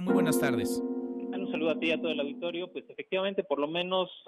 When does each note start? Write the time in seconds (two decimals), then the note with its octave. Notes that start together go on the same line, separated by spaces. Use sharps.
0.08 G#3 B3 C4 F4 A#4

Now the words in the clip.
Muy buenas tardes. ¿Qué tal? Un saludo a ti y a todo el auditorio. Pues efectivamente, por lo menos